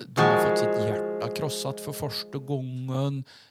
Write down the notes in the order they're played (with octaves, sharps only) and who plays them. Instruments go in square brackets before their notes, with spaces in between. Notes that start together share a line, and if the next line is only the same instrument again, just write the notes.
[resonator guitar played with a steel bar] D#3 F3 G#3 F#4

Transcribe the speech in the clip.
De har fått sitt hjärta krossat för första gången.